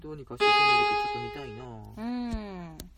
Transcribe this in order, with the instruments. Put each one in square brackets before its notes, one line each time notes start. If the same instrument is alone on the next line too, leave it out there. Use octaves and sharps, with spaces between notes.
[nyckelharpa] G#4